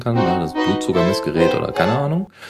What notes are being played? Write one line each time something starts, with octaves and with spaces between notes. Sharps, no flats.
C4 D#4 F#4
D#4 F#4 B4 D#5
E4 A4 C5 E5
B3 D#4 G4 C5
G#4 C#5 F#5 A5